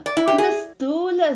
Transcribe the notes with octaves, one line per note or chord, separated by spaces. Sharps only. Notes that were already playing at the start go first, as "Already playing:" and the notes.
D5
E4
G4
G#4